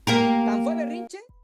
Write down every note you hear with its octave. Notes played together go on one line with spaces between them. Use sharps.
A#3 G4 A#4